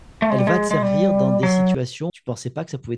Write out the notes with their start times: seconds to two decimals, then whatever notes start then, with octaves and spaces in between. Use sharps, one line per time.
0.22 A3
0.30 G#3
0.38 G3
0.47 G#3
0.71 G#3
0.82 G3
1.43 F#3